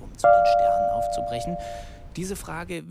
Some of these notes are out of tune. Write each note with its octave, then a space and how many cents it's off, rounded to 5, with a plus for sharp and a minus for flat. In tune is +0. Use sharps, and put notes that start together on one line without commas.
D5 +0 F5 -10